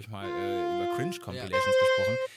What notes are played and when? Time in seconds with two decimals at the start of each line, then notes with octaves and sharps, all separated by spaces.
0.23 F4
1.53 C5